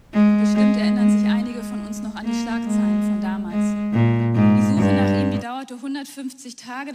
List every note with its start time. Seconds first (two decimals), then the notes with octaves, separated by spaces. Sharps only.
0.13 G#3
0.55 G#3
0.97 G#3
1.40 G#3
2.24 A#3
2.66 G#3
3.51 G#3
3.93 A#2
4.35 G#2
4.77 G2